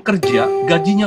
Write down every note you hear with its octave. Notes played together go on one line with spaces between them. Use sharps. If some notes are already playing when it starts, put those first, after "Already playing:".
G4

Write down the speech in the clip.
kerja gajinya